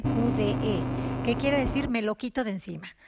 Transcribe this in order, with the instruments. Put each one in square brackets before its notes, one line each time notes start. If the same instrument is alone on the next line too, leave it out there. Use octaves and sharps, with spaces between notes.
[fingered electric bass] G1 B2 C4 D4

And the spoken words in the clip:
MQDE, que quiere decir me lo quito de encima.